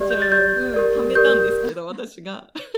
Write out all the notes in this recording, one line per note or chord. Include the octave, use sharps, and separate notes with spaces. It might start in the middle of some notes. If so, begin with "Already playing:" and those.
Already playing: G4 D5
G6
A6
G4 D5 G6
G4 A#4 D5
G4 A#4 D5 G6